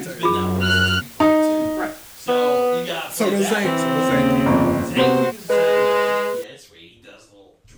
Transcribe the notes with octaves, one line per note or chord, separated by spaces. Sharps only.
F#2 F4 G#4
F6 F#6
D#4
B3
E3 C4
D#2 C#3
G1 F2
C3 B3 F#4 C5
G#3 B4